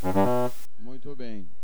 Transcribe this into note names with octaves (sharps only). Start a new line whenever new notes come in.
F#2
G2
B2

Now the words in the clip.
Muito bem.